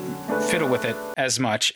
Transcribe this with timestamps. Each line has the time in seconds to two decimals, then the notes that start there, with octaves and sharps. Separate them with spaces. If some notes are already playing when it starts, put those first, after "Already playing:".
Already playing: D3 F#3 C#4 F#4
0.28 A3 D4 G#4 B4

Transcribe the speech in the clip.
fiddle with it as much.